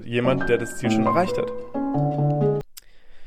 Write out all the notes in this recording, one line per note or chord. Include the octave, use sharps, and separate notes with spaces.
F#2
G6
A2
C6
B4
C#4
D3
D3
G#3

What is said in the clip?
jemand, der das Ziel schon erreicht hat.